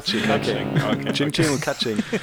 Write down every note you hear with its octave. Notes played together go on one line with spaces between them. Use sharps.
G#1 C#3 G#3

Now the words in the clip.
Katsching, okay. Okay. Ching, ching und Katsching.